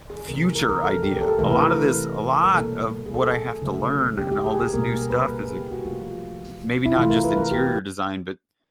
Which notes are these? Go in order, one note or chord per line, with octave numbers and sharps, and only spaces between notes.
G#4
C3 E3 A3 A#4
A#4
A#4
A4
G4
A#4
A4
C3 E3 A3 A#4
B4
A#4
A#4
B2 G3 A#3 A4
G#4
A4
G#4
C#3 F#3 A3
G4
G4
G#4
A#4
B2 G3 A#3 A#4
A#4
B4
A#4
G#4
G4
F#4
C3 F3 A3 F4
E4
C3 E3 A3 F4
A#4
B4
A#4
G4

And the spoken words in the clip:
future idea. A lot of this, a lot of what I have to learn and all this new stuff is like maybe not just interior design, but